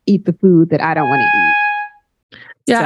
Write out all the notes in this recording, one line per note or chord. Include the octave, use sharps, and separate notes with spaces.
G#5